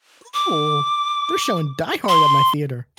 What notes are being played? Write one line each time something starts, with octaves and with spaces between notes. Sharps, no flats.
D6
C6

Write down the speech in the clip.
Oh, They're showing Die Hard at my theater.